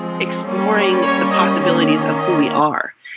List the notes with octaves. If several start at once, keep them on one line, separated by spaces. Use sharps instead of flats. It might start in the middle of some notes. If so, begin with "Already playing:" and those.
Already playing: F3 G#3 C4
G3 A#3 C#4
C#5
D#5
D#3 A#3 C#4 C#5
D#5
D#5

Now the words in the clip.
exploring the possibilities of who we are.